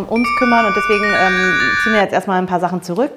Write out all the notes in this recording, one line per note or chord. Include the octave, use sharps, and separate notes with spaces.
D7
D6 C#7
F#6
D6
F#6
D6 D7
A#6
F#6
G#6
D6 G6
G#6
F#6
D6 A6
F#6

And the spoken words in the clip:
um uns kümmern und deswegen ähm, ziehen wir jetzt erstmal ein paar Sachen zurück?